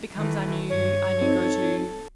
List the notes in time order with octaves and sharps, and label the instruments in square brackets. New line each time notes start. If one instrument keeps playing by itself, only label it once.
[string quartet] D#3 E3 A3
[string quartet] G2 [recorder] C#5
[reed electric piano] C4 D#4 [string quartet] A4